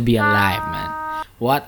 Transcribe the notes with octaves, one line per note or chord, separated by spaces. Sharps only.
D4
D#4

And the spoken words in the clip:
be alive, man. What